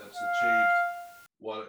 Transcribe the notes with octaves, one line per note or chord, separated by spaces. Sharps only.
F5